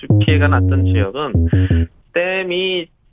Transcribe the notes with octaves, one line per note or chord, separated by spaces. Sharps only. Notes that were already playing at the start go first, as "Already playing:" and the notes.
G#2
F#2
E2
F#2
E2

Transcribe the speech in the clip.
피해가 났던 지역은 댐이